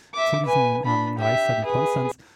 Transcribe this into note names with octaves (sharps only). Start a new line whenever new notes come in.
E5 D6
B4 G#5
D4 B5
G4 E5
G#4 B4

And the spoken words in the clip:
zu diesem ähm, Reichstag in Konstanz,